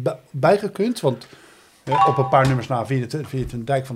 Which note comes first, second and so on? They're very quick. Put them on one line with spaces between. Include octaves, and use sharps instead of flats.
A5 B5 G5 C#6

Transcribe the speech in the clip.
bijgekund? Want eh, op een paar nummers na vind je, het, vind je het een dijk van